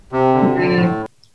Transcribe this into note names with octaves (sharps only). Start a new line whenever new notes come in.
C3
D3
D3
A2